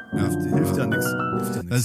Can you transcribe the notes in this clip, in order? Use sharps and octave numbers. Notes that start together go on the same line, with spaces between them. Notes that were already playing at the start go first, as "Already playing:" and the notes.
Already playing: G6
F#2 D3 F3
C#3 F#3 A#3 C#4 E4
B2 F#3 B3 D#4 F#6
F6
E6
B2 G3 A#3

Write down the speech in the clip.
Ja, hilft hilft ja, ja. nix. Hilft ja Das nix.